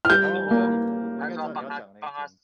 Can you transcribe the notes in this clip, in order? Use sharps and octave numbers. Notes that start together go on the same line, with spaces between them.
F6
G3 G6
A#3